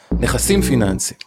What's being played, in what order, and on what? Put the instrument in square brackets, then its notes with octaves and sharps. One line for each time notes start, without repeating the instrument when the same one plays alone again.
[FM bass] A#1
[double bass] B1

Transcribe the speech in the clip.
נכסים פיננסיים.